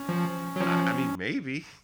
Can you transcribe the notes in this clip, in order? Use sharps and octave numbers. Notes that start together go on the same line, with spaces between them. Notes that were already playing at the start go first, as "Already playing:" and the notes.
Already playing: C#4
F3
F#3
F3 C#4